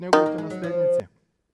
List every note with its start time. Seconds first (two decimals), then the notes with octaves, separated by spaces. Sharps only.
0.13 D#3 D#4
0.26 A#3
0.38 G#3
0.50 F#3
0.63 F3